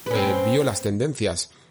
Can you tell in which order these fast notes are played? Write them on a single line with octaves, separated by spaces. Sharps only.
B4 C#4 C4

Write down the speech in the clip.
eh, vio las tendencias